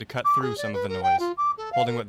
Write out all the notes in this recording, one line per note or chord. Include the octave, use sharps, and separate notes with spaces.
D6
G#4
D5
B4
A#4
G5
F4
D6
A4
F5
A#4